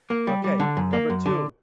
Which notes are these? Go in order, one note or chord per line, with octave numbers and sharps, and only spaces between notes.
A#3
G3
G3
D3
F#2
A#3
F#2
D3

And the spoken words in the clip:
Okay, number 2.